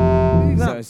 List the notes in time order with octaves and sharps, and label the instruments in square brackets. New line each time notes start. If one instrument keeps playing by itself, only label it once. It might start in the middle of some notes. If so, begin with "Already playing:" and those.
Already playing: [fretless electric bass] F1 F2 E3 [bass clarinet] C3
[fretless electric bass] F1 F2 E3